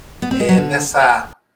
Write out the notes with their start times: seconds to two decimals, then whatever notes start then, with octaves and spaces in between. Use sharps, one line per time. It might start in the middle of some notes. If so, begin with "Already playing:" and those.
0.22 B3
0.31 C4
0.40 G#3
0.49 F#3
0.58 D3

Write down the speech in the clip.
é, nessa,